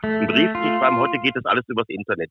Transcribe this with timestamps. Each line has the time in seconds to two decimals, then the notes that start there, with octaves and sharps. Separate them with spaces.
0.04 A3
0.28 A3
0.55 F4